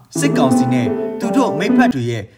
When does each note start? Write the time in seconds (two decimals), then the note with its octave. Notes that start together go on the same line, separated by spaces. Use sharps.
0.15 E3
0.24 A3
0.33 B3
0.42 C4
0.51 B3
0.86 A3
1.22 G3
1.58 A3
1.69 B3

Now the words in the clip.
စစ်ကောင်စီနဲ့သူတို့မိဖက်တွေရဲ့